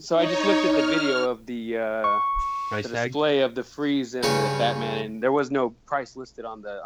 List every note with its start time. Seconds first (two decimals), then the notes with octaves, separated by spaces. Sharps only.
0.13 D#4 C#5
0.69 F6
2.04 C#6
4.23 G2 C#3 C#4 B4 C#5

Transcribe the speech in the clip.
so I just looked at the video of the uh, Price the tag. display of the freeze and the Batman, and there was no price listed on the